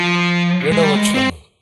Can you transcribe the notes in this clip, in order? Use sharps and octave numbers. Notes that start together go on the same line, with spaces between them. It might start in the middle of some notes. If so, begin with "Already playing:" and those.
Already playing: F3
G#3
G3
G#3
C4